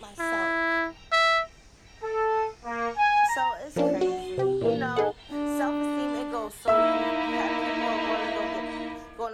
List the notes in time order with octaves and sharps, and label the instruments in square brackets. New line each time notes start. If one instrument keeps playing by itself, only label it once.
[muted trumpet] E4
E5
[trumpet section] A4
A#3
G#5
A#5
[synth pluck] F3 A#3 C#4 D4
F#4
C3 G4
A#2 E3 A#3
D#4 G#4 A4 F#5
[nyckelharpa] D4
[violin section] A#3 D#4 E4 [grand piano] E5 E6